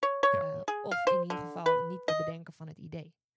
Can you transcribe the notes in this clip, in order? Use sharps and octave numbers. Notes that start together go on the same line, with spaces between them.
C#5
C#5
G#4
F5
C5
D3
B4
D#5